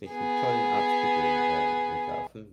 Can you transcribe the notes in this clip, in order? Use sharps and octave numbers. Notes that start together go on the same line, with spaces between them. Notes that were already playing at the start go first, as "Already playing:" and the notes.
B3 G#4